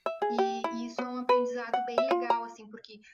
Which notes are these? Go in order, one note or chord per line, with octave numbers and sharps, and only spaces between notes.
E5
G#4
G4
E4
B3
B4
F#5
E5
F4
A#5